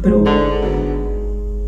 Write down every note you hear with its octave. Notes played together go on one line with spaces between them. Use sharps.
A2 D3 G#3 D4 A4 D5
D3 F#3 B3 D4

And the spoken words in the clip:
pero